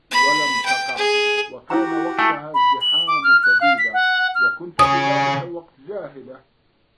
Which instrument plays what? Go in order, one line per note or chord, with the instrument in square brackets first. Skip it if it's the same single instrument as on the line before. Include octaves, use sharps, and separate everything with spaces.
[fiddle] B5
G5
G#4
[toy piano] E4 A#5 [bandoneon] F#4 G4 F#5
[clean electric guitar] A3 [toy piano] G#5
[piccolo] B5
F#7
D6
F6
F#6
F5
B6
F#5
F6
[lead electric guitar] C#3 C#5 [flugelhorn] G#5 [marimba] D#6